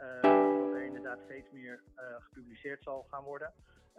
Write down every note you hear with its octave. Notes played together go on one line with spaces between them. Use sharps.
D4 G4 B4 E5 G#5